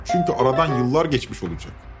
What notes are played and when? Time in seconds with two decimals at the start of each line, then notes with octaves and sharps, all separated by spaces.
0.09 F5
0.39 G4
0.53 D5 E5
0.68 F#4 G#4 D5